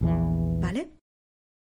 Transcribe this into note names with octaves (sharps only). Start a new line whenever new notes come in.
A#1 E2 E3